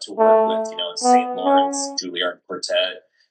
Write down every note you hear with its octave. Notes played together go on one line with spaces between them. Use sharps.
A3
B3
C#4